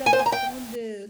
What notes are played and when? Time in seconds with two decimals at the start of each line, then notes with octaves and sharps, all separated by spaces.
0.06 G#5
0.13 C5
0.19 G#5
0.26 A#5
0.32 G5